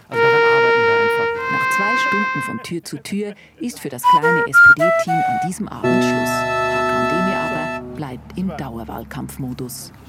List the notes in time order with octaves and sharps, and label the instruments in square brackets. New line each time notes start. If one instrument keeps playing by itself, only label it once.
[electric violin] A#4
C5
[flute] B5
A#4
F6
E5
F#5
[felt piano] B2 [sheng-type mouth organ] E5 A5 E6